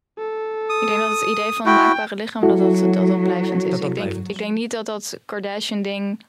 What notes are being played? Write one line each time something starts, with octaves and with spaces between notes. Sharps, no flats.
A4
D#6
E4 F#4 G5
F#3 E4 F#4 A4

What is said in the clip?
Ik denk dat het idee van maakbare lichaam dat dat, dat, dat blijvend is. Dat dat ik, denk, blijvend is. ik denk niet dat dat Kardashian-ding.